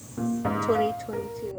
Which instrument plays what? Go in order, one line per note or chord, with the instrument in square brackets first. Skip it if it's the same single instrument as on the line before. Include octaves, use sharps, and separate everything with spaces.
[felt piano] A#2
G#2
F5
A#4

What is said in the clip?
2022.